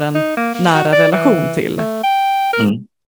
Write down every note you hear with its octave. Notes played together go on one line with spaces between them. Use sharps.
D#4
A#3
A#3
F#4
D5
E3
A3
G5
A#4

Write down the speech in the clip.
en nära relation till. Mm.